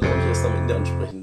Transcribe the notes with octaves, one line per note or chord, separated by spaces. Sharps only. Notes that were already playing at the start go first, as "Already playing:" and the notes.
F2 C3